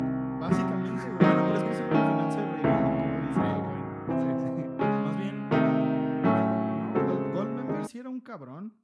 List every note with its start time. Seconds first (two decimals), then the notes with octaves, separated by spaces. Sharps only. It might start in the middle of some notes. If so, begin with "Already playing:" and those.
Already playing: C2 C3 D#3
0.48 C2 C3 F#3
1.20 D#3 F#3 C4 D#4
1.91 D#3 A3 C#4
2.64 C#2 C3 E3 A3 C#4
3.35 G#2 D#3 F#3 C#4
4.07 C3 E3 C4
4.79 C#3 G#3 C#4
5.51 C3 D#3 A3 D#4
6.23 A2 F#3 A3 C#4
6.95 C#3 G#3 C4 F#4 A4
7.68 D#3 G#3 D#4